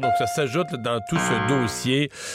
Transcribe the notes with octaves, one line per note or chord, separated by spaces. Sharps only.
F5
B1